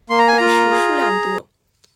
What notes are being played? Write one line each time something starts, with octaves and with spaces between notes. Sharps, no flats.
A#3 C6
A#5
G#5
F4 A#5
G#4
G#4